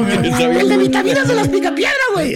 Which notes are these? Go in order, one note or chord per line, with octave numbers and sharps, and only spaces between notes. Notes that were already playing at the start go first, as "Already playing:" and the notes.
Already playing: A#3
B3
C4
C#4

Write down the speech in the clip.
El de vitaminas de los picapiedra, güey.